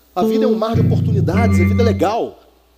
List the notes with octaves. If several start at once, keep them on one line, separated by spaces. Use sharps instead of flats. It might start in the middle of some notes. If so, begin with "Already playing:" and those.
A3 A4
G2 B2 D#3 F3
F#2 G3 D6 C7